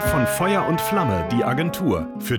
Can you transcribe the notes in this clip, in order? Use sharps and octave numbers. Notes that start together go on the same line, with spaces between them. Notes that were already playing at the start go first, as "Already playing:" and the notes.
Already playing: G#3
A3
A3
C4
C#4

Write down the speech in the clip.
von Feuer und Flamme, die Agentur für